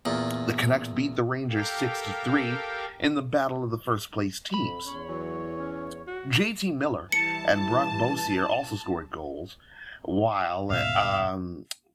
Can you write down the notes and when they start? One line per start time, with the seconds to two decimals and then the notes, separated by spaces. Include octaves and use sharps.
0.05 E2 A#2
1.49 G4 A4 A#4 F5 G5
4.54 F2 B5
4.86 E2 C#4 C#5
5.09 E3 F#3
5.59 C#4
6.07 F#4
7.12 E3 G3 A5 C#7
10.70 D#1 G#2 B2 E5 F5